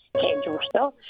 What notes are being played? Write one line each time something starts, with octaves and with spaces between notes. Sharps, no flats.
C#5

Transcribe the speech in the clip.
che è giusto,